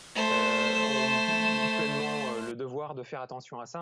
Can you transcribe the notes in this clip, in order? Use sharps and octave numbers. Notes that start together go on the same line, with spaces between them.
A3 C5